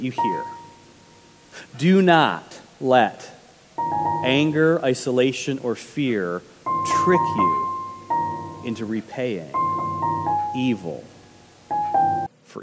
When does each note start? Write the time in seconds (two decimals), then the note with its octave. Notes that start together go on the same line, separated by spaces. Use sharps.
0.18 A#5
3.78 A#5
3.92 G#5
4.05 A#5
6.66 C6
6.90 C6
7.14 A#5
7.38 C6
8.10 A#5
9.54 C6
9.79 C6
10.02 A#5
10.26 G#5
11.71 G#5
11.94 G5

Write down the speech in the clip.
you hear. Do not let anger, isolation, or fear trick you into repaying evil for